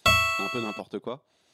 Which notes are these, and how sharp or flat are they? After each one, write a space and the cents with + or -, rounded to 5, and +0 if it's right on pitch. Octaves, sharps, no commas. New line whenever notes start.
E5 +0 C#6 +0